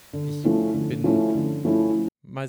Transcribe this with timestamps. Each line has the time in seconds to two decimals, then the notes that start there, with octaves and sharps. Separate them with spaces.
0.13 D3
0.44 F3 A3 C#4 E4
0.74 D3
1.04 F3 A3 C#4 E4
1.35 D3
1.65 F3 A3 C#4 E4